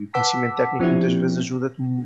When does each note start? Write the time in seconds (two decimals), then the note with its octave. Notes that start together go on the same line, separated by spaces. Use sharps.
0.14 B4 F#5 A5 D6 E6 B6
0.80 F3 C4 D4 E4 G4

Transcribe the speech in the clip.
E o conhecimento técnico muitas vezes ajuda-te